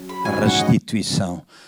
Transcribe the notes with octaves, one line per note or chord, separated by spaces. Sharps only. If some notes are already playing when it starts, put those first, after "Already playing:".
Already playing: F#3 C#4
B5
G#2 G#3 C#4 F#4 G#5
F#5
D#5